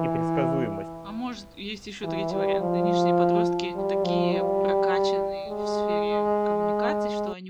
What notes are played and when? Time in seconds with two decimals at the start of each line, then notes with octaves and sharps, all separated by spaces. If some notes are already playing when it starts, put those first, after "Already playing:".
Already playing: E3
2.03 E3
2.32 G3
2.60 F3
3.75 G3
4.04 F3
4.32 G3
5.47 G#3